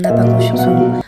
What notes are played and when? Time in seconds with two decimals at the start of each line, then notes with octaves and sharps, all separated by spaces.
0.04 D#5
0.09 A#2 E5
0.25 F#3
0.39 F#3
0.53 B2
0.59 F#5
0.67 F#3 F5
0.81 F#3